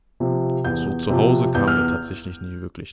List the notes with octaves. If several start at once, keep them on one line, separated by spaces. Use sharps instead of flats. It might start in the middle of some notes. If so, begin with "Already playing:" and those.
C3 F3
E2 G6
C3 F3
E2 G6
F6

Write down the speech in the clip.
So zu Hause kamen wir tatsächlich nie wirklich